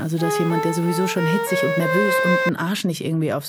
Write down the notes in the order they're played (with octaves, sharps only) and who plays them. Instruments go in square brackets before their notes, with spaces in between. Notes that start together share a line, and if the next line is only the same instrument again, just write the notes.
[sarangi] G#4
A4
A4
A#4
C#5
C5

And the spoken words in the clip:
Also, dass jemand, der sowieso schon hitzig und nervös und einen Arsch nicht irgendwie aufs